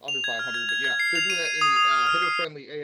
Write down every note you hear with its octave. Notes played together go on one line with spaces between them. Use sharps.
F7
G#6
F6
G#6
G#6
G#6
C7
F7
D#7
D#7
D#6
D#6
F6
F6
C7